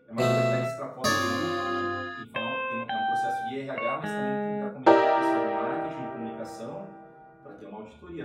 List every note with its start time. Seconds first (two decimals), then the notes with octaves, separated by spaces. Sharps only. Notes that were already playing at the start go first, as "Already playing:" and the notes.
0.18 B2 F3 A3 E5
1.04 G2 C4 F4 C#5 D5 D#6 G#6 A6
2.36 C5
2.89 G5
3.78 C#5
4.04 G#3
4.86 E4 G4 A#4 D5 D#5